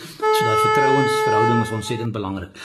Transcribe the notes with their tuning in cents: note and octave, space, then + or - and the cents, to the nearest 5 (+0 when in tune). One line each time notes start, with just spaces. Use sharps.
A4 -30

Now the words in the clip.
So daai vertrouensverhouding is ontsettend belangrik.